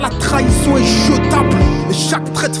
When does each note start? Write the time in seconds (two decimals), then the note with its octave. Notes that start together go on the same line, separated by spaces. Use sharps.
0.18 A2 C3 F#3 A3 D4 F4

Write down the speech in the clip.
la trahison est jetable. Et chaque traître